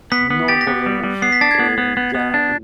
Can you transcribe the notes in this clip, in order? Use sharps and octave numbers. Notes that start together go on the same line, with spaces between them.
B3 B6
B3
G4 A6
A#6
B3
G3
G3
B3 C7
B6
D4 A6
G#6
B3
B3
B3
B3
D4